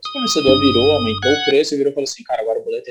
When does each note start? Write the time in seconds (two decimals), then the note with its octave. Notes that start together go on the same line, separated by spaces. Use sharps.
0.05 D#6
0.47 G1 D4
1.22 F#5 F#6 G#6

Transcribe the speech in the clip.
O fornecedor virou, aumentou o preço e virou e falou assim, cara, agora o boleto